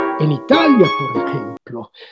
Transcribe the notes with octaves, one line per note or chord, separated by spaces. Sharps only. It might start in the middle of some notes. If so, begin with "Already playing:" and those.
Already playing: E4 G4 A#4 C#5
D#4 G#4 C#5 C#6
C#6
C#4 F4 A#4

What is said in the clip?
en Italia, por ejemplo,